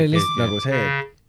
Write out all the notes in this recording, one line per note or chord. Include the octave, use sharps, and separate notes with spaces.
D6
C#3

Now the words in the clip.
oli lihtsalt keegi- nagu see, et